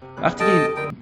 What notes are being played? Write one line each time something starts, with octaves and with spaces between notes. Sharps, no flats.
C3
E2 C#3 F#6
G4 A4 D#5 G5 A5 D#6 F6
D3 A#4 G5 A#5 D#6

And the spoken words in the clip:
وقتی که این